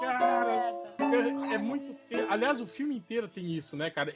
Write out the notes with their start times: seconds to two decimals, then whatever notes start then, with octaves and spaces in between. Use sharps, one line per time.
0.20 F4 C#5 F5
0.99 C#4 D5 A5
2.14 E4 A4